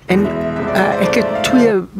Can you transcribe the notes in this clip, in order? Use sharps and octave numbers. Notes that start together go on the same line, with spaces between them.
E2 B2 G#3
E5
E5
F2 C3 F3 G#3 E5
D5
D5
C5
G#2 F3 A3 D5
E5
F5
D3 F3 C5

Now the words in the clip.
En uh, ek het twee